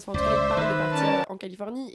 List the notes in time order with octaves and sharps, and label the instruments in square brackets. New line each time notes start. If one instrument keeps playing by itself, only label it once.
[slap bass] C#2 [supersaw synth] C5 E5 [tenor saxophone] D5
[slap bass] D#3 [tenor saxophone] B4
[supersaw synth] C#4 [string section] A#4 D5 A5